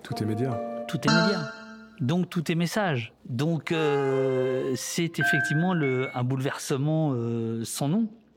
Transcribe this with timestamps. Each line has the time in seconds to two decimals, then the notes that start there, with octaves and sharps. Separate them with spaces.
0.12 A#3
0.52 D5
1.07 A3 E6 F6 G6
3.72 G#4
4.12 C5
5.21 D#4 F5 G6 G#6
5.83 C#7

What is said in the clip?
Tout est média. Tout est média. Donc tout est message. Donc euh, c'est effectivement le, un bouleversement euh, sans nom